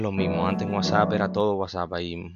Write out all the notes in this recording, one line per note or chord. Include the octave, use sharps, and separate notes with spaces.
F#2 E3 G#3 B3 D4 F#4
A3
F#3
F#3
F#2 E3 B3 D4 F#4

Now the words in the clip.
lo mismo. Antes en WhatsApp era todo WhatsApp y